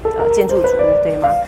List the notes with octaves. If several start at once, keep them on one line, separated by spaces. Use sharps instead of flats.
A4
A#4
C5
B4
D5
F5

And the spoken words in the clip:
呃建筑主屋，对吗？